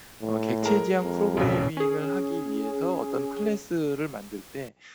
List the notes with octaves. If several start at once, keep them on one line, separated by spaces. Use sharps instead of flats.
A2
G#3 A#4
F2
E1 C#2 B2 C#4
C#4 G#4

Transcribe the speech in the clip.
어 객체 지향 프로그래밍을 하기 위해서 어떤 클래스를 만들 때